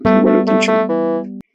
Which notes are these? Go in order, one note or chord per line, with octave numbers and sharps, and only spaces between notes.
G3 A3 B3
A3
A3
A3
E3